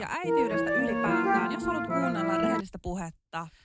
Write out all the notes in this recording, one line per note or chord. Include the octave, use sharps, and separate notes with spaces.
E3 A#4
C#5
E3
D5
A#3
C#5
E3 F4
G4
A3 F4
A2 F4
F3 E4
F4
F3 E4
A3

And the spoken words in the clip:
ja äitiydestä ylipäätään. Jos haluat kuunnella rehellistä puhetta,